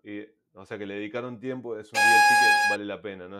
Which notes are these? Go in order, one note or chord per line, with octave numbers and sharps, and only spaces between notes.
G#5